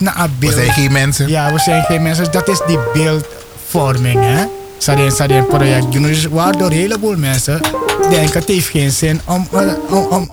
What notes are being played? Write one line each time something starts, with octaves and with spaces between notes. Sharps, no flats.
G#5
G#5
G5
F5
D#5
D5
A#4
C5
D5
A#4
A#4
A#4
G#4
G4
G#4
G4
F4
D4
D#4
D4
D#4
C5
A#4
G#4
G4
A#4
D4
D#4
G4